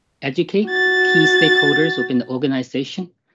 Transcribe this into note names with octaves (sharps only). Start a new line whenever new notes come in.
F#4 A6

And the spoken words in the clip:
educate key stakeholders within the organization